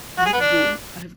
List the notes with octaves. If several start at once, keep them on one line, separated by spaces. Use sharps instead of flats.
F#4
G#4
B3
D4